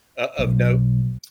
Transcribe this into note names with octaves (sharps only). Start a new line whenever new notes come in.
B1